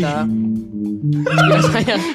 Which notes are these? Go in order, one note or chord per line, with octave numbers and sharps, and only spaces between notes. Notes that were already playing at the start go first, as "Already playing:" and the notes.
A2
G#2
D3
D#3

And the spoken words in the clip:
kita biasanya.